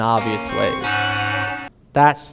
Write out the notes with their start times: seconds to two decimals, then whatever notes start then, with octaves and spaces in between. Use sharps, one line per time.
0.17 A#3 C#4
0.49 C4 C#6
0.84 G#2 C#4 D#4 F#5 A5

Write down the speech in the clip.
obvious ways. That's